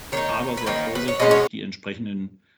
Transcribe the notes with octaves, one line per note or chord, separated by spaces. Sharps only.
D#3 A#3 D#4 C#5
B4
D#3 A#3 D#4 C#5
B4
C#5
B2 G#3 C#4 D#5
C#5